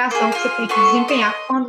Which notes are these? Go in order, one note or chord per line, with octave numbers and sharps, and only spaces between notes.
A#3 G#4
F4 F6
B3 A4 C6 C#6
D#5 C6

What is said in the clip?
é a ação que você tem que desempenhar quando